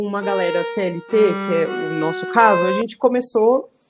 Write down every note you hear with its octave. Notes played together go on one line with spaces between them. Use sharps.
A#4
G3
F#4
C5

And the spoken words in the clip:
uma galera CLT, que é o nosso caso, a gente começou